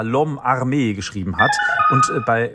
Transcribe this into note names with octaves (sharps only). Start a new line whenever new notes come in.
A6
G#5
F#6
F5
D#6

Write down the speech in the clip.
l'Homme Armee geschrieben hat. Und äh, bei